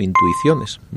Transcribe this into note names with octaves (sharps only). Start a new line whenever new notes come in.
C6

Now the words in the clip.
intuiciones.